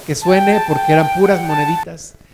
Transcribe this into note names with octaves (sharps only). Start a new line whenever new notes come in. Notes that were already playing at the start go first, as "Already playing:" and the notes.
A5
G5
A5
A5
G5
G5
F#5
A5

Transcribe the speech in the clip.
Que suene porque eran puras moneditas.